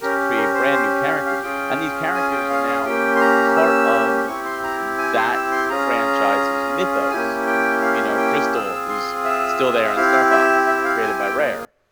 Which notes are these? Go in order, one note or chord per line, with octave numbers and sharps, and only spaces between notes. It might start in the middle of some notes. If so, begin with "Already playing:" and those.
C#4 G4 A#4
A#4
C5
C5
F5
F5
C#4 F4 G#4 G5
G#5
G5
F5
F5
A#3 C#4 G4 G5
C6
A#5
E6
C4 E4 G4 C#6
C6
A#5
G#5
C6
E6
C6
C#4 F4 G#4 A#5
A#3 C#4 E4 G4 G#5
G5
F5
G5
C4 F4 G#4 E6
C6
E5
E5
C4 E4 G4 F5
E5
E5
F5
G#5
G5
A#3 F4 G#4 G5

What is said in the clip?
to create brand new characters, and these characters are now part of that franchise's mythos. You know, Krystal is still there in Star Fox, created by Rare,